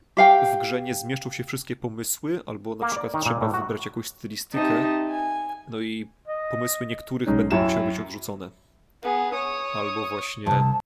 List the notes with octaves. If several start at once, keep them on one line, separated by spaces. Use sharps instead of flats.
G4 F5 G5
A#3
D5
D#3
A#2
A2
F#4
C4 D#4 G4 D#5 E5 A5
G#5
D#5
B1 G#3 C#4 D#4
F#2 E4 C#5 E5 G5 E7
B3 G#4
C#5 D#6
C2 F2 A5